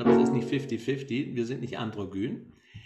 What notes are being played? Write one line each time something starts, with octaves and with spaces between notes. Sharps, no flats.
A#3 C#4 E4 F#4 A4 A#4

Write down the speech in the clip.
aber es ist nicht 50-50, wir sind nicht androgyn.